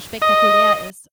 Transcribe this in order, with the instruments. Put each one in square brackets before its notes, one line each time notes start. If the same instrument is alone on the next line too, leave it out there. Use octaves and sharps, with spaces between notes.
[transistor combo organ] D#5